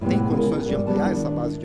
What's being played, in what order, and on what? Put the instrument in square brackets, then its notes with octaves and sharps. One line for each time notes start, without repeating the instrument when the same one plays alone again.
[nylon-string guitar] A2 C3 G#3 B3
C#3 G#3 E4 G4 G#4 A#4
B3
G#2 G3
G3 B3 A5
D#3 D4 E4